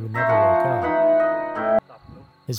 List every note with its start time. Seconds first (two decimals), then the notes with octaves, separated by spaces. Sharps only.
0.14 C5 C#5 E5 A#5
0.29 F3 A#4 F#5
0.55 F4
0.82 E3 D#4 F#5 B5
1.20 D#5
1.55 A2 E4 G5